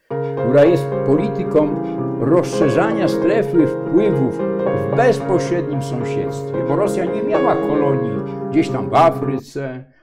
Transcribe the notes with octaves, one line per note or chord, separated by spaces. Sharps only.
C#3 A#4
C#3 C5
C#3 C#5
G3 C5
C#3
G3
E3
C3
C3
G#3 C5
C#5
C5
E3
C#5
G#3 C5
A#4
C5
C#3
A#4
E3 C5
E3 A#4
C5
A#4
E3 G#4
G3 C5
C5
C#3 C#5
C#3 C#5
C#3 A#4
C5
C#3
C#3
C#3
C#3
E3 C5
A#4
G#3 C5
G#3 C5
E3 C#5
G#3
C5
C#3
G3
G3
C3
C3
C3